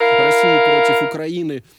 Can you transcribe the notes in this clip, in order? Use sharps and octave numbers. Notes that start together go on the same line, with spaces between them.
E4 A#4 F5